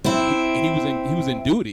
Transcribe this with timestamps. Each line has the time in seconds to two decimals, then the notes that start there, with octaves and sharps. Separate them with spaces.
0.04 C4 E4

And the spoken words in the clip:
he, and he was in he was in duty.